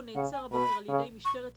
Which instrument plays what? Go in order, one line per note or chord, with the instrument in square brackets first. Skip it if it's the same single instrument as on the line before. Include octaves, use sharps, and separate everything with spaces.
[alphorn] C#3 [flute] F#5
[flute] G#5
[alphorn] B2 [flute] B5
[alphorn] C#3
[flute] C#6